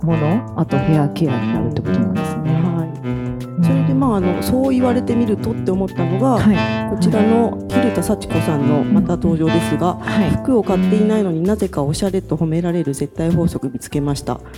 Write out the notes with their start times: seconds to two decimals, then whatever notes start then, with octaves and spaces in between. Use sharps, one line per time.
0.10 A2
0.69 G2 G3
1.27 A2 A3
1.86 F#2 F#3
2.15 D#3
2.45 C3
3.03 B2
3.62 A2
4.20 G2
4.79 G2
5.08 A2
5.37 B2
5.96 C3
6.54 A2 A3
7.13 G2 G3
7.72 G2 G3
8.30 A2 A3
8.59 B2 B3
9.47 A2 A3
10.06 A2 A3
10.64 F#2 F#3